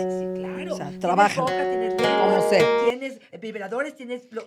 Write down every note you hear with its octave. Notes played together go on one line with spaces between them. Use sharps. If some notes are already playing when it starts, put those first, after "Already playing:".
Already playing: F#3
F#3
A#3
G#3
A#3